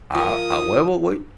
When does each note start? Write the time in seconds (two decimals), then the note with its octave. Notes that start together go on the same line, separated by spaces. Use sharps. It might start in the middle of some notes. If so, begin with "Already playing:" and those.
0.15 F3 A#4 D#6